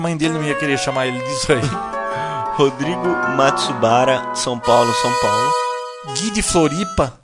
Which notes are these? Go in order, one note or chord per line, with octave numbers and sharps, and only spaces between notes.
A#3
D#4
C#5
F#5
C6
C5
A3
G4
C#5
A5
A#5
B2
F4
A4
F#3
G#3
B4
B4 D#5
G#4
E5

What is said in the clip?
mãe dele não ia querer chamar ele disso aí. Rodrigo Matsubara, São Paulo, São Paulo. Gui de Floripa,